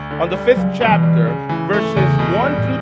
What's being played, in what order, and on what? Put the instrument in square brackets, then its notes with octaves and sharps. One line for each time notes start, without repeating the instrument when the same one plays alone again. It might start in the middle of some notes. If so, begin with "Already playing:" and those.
Already playing: [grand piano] D2
D3
G3
[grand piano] C#2 [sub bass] F#3
[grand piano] B2
[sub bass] F#3
E3
[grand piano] G3
C#3
E3
A3
[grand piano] E2 [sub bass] C#3
[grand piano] B2
G3
[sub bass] A2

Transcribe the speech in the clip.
on the fifth chapter, verses 1 through